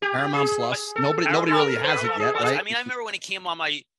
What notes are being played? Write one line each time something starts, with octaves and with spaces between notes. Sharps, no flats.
G4
G4
G#4
A4
A4
A#4
C5
B4
A4
G#4
A4
G#4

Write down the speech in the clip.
Paramount it's Plus. Nobody nobody really has Paramount it yet, Plus. right? I mean, I remember when it came on my